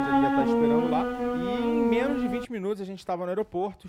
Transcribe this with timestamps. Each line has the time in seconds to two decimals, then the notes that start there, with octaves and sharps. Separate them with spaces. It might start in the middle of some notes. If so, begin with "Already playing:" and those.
Already playing: C#4
0.40 A#3
0.79 B3
1.19 B3
1.57 A#3
1.97 B3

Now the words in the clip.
Já devia estar esperando lá. E em menos de 20 minutos a gente estava no aeroporto.